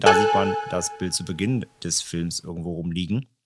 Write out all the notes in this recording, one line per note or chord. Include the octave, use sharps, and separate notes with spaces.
A4 G#5 F#6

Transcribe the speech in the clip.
Da sieht man das Bild zu Beginn des Films irgendwo rumliegen.